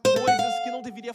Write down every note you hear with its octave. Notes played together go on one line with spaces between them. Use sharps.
C5
A4
F#5
F5